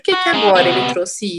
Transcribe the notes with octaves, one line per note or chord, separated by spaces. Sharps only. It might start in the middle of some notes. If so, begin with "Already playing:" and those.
F#4
G#3 D#4
C3 B3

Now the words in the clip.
que, que agora ele trouxe